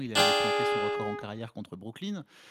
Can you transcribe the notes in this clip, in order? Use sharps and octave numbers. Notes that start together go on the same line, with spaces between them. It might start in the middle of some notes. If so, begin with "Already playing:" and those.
D4 F4 G#4 G5